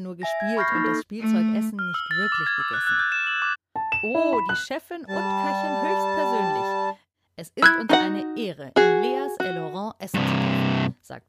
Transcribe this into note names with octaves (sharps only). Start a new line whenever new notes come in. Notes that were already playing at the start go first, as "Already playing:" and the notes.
E5 G#5 A#6
G#6
B5 C#6 F6 G6 A#6 C7
A#3 D#4
A4
A3
F6
E6
A6
D6
G#6
E6
F#6
F#6
G6
E7
F#7
D6
A5
E7
E4
B5
F#6
G3 A5
E4 E6 F#6 G#6
D#4 F#4 F#5
F#4 G#4
F#4
G2 C3